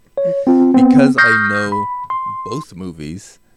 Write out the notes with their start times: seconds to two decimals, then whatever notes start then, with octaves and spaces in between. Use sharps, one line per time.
0.18 C#5
0.47 C4 F4
0.74 B3 C4
1.18 C#6 D#6 F6 G6 A#6 C7
1.72 B5
2.10 C6